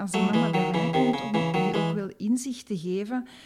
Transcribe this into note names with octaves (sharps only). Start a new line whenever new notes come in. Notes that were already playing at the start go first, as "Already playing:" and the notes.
F#3 A3
E3 G#3
D#3 F#3
C#3 E3
C3 D#3
C#3
C#3 E3
D#3 F#3
E3 G#3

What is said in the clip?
Als die mama bij mij komt, om die ook wel inzicht te geven